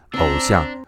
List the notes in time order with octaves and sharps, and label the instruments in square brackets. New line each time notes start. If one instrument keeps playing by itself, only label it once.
[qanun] C4 F#5 [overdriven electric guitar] D4 [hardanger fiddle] C5 A#5 [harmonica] E6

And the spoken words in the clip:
偶像